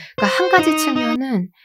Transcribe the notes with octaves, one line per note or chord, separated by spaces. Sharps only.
C5
D#4
D#4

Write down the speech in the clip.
그러니까 한 가지 측면은